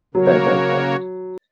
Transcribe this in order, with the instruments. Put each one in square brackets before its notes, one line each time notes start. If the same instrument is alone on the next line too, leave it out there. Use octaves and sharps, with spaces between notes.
[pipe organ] C#3 A#3 F#4 A#4 C#5 [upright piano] F#3